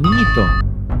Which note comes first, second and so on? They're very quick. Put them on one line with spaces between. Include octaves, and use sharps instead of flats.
D#6 C#6 A6